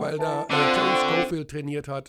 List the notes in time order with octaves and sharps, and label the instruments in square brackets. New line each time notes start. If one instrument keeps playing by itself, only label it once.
[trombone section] E3 [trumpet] A5
[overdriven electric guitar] D3 [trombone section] C4 [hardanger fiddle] F4 F#5 [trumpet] A4
[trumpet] C#6